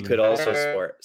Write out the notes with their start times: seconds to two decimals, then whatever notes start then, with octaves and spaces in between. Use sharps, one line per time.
0.23 A2
0.30 C#3
0.38 D#3
0.46 A2
0.53 D3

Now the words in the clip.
could also sport